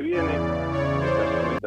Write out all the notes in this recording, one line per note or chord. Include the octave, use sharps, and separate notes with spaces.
E2 C#3 E3 D5
C#5
C5